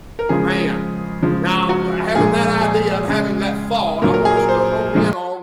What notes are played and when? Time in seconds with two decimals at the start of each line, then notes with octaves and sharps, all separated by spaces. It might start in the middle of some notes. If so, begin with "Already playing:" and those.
0.19 A#4
0.29 C#3 F3 G#3 G#4
1.22 C#3 F3 G#3
1.69 F#4
2.15 A#2 F3 G#3 G#4
2.62 G#4
3.08 C#3 G#3
4.02 A#2 F#3 A#4
4.14 A#4
4.25 G#4
4.37 A#4
4.49 C5
4.95 A#2 F3 G#3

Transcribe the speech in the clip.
a man. Now, having that idea and having that thought, I want us to hone in on